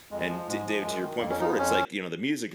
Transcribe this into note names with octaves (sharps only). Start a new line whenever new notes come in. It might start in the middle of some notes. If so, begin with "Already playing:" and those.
F2 G#3
F3
G#2 G#3
F3
F#2
D#3
F2 A#3
C#4
F3 D#4
B3
F2 C#4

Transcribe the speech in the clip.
And D- David, to your point before, it's like you know the music.